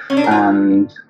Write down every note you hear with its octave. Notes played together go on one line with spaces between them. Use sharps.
C#4
D4
A#4
F4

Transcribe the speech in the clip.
and